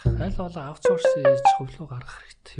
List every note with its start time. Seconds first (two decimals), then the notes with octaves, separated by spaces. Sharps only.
0.05 B1 A#2
0.85 B4
1.05 C5
1.25 C#5
1.45 G5